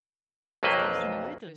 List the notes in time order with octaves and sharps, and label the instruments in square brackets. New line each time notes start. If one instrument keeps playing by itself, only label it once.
[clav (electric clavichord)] B1 F2 F#3 A#3 B4 C5